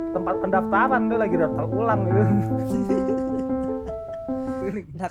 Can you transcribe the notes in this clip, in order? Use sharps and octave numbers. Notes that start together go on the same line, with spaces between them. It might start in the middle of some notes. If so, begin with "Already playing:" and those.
Already playing: E4
A4
A4
A3
E4
A3
A4
C4
A2
C4
A2
A2
A2
C4
G3
C4
C4
C4
C4
A4
E5
E5
C4
C4